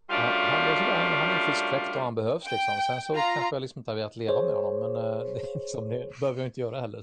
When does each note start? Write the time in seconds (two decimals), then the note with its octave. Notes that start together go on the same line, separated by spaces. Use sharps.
0.10 F#2 G3 A3 D4 F4 F5
2.45 G5
3.14 F4 A#5
4.29 G#4 C5 C#5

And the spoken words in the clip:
han, jag tycker han, han är en frisk fläkt och han behövs liksom. Sen så kanske jag liksom inte har velat leva med honom, men uh, det, liksom, det behöver jag inte göra heller.